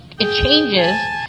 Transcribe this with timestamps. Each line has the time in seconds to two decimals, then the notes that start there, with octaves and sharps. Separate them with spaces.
0.20 G#4 G5
0.76 G#5 A5